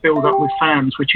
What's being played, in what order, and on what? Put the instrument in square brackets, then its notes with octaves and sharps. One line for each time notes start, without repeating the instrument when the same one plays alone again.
[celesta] E5
G4
G5